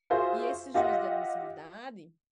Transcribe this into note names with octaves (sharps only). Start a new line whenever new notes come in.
F4 F#4 G#4 C5 E5
F4 G4 D#5 E5 F#5